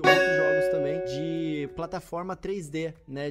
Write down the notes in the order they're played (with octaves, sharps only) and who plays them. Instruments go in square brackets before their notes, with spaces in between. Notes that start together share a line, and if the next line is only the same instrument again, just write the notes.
[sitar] F#4 C#5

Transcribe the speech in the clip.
outros jogos também de plataforma 3D, né?